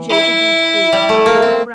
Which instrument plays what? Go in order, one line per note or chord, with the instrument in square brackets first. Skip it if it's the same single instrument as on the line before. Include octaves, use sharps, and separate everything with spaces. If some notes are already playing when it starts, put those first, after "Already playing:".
Already playing: [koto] E3
[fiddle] E4
[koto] G3
A3
A#3
C4